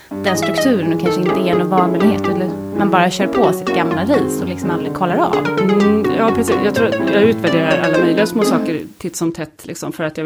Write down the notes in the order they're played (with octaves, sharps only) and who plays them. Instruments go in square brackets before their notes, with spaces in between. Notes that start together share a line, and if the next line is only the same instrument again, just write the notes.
[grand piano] G2
[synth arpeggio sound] D#5
[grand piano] E3 G#3
[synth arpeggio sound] E5
[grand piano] G2 [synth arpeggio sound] D#5
[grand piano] E3 G#3
[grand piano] D#3 [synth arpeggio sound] A4
[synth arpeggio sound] G4
[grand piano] G#3 C#4 E4 A4 [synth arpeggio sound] G#4
[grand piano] D#3 [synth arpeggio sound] G#4
[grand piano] G#3 C#4 E4 A4 [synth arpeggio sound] G#4
[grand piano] G2 [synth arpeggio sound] G4
[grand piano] E3 G#3 [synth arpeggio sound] G4
[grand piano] G2
E3 G#3
F#3
A#3 C#4 E4
[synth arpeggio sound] G4
[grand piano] F#3 [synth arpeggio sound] F#4
[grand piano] A#3 C#4 E4 [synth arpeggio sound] F#4
[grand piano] F#2 [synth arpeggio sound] F4
[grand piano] D#3 G#3 C4 [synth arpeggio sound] F#4
[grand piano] F#2
D#3 G#3 C4
D3
F3 G#3
[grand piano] D3 [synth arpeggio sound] G#4
[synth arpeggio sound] A#4
[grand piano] F3 G#3 [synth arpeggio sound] A4
[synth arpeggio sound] G#4
[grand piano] F#2 [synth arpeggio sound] G4
[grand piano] D3 G3 C4 [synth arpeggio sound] F#4
[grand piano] F#2 [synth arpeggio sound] F#4
[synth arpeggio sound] F4
[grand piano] D3 G3 C4 [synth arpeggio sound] F#4
[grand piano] A2 [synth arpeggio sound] C5
[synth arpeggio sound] C#5
[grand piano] E3 G3 C4 E4
[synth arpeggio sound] C5
[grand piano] A2
[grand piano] E3 G3 C4 E4 [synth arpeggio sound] D5
[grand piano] F3 [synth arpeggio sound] C#5
[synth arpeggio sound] C#5
[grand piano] A3 C4 D#4 [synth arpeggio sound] C5
[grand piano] F3 [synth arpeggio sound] B4
[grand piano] A3 C4 D#4 [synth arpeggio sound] G#4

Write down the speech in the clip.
den strukturen och kanske inte ger någon valmöjlighet. Eller man bara kör på sitt gamla ris och liksom aldrig kollar av. Mm, ja, precis. Jag, tror, jag utvärderar alla möjliga små saker titt som tätt liksom, för att jag